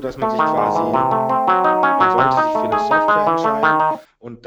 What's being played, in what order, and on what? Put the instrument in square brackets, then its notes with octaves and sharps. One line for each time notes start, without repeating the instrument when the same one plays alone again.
[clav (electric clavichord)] A3
D#3
G#2
E3
C3
A3
C4
F#3
D#4
C#4
F#3
C3
D#4
A3
G#4
D#4
G#3
E3
A3
D#3
D#4